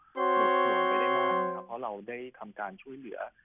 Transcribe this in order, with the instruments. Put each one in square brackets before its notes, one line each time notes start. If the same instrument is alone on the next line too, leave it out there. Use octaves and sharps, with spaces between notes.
[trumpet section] C4 F#4 C5 C#5 C6